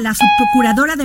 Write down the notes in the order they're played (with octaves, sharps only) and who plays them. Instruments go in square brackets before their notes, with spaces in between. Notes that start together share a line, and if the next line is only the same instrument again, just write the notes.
[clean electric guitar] G#5